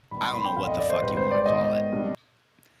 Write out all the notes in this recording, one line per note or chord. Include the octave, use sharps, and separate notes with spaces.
G2 D#3 B3 B5
C6
B5
G5
G1 F2 D3 F5
D#5
D5
C5
G#1 G#2 G3 C4 B4
C5
D5
G#2 D#3 B3 D#5
C3 G3 D4